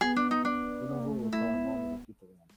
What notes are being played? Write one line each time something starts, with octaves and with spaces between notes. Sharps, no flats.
B3 G#4
D4
D#4
D4
B3
A#3
A3
A3
A3 E4
A#3
B3
C4
B3